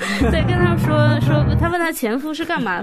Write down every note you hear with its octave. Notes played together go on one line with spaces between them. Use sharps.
C#2 C#3 F#3
A#1 D3 G3
F1 B1 G2 G#3
A#2
C3 D#3 F#3 G#3
A#1 D#2 D#3 G#3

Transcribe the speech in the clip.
在跟他说说，他问他前夫是干嘛？